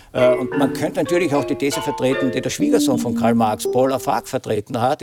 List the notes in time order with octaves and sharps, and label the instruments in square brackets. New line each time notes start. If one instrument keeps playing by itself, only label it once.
[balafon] E4 F#4 A4
D3 D#3 C4 D4 A4
C5 C#6
F4 D#5 G#5 C#6
A#4 E5 A5 B5 C6
F4 G4 A4 C5 C#5 D#5
[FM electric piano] D4
A#3
G4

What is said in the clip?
Äh, und man könnte natürlich auch die These vertreten, die der Schwiegersohn von Karl Marx, Paul Afak, vertreten hat.